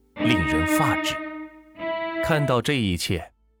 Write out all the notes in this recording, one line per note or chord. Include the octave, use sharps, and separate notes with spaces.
D#4
E4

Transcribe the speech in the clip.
令人发指。看到这一切，